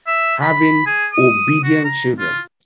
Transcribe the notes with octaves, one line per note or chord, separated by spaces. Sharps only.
E5
B5
G#4
D#6
F#4
A#5
F4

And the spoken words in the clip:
having obedient children,